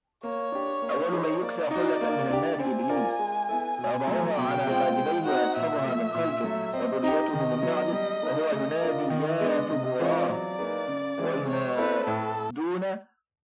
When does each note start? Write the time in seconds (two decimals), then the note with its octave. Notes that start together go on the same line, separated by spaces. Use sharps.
0.23 A#3 C#5
0.52 D4 G4
0.82 A#3
1.12 D#4 G#4 C5 D#5
1.41 A#3 D5
1.71 D#4 F#4
2.01 A#3
2.30 D4 G4
2.60 C4 G#5
2.89 F4 A#4 D5
3.19 G#3
3.49 B3 E4 A4
3.78 B2
4.07 F#3 A3
4.37 B2 G5
4.67 G#3 C4 F4
4.96 G#3 G5
5.25 C4 D#4 F#4 F#5
5.56 A#2 E5
5.85 F3 A3
6.15 A#2
6.44 F#3 A3
6.74 C4 D#5
7.04 D#4 G4
7.33 D#3
7.63 F#3 B3
7.93 G3
8.22 A#3 D#4
8.52 A3
8.81 D4 F4 A#4
9.10 D#3 D#5
9.40 G#3 B3 D4
9.70 C3
9.99 E3 G#3 C4 F4
10.29 F#3 D5
10.59 A#3 D#4 G#4 B4
10.88 C#3
11.18 E3 G#3 C4 E4
11.48 G#3 C#5
11.77 C4 E4 A4 B4
12.06 A2 A4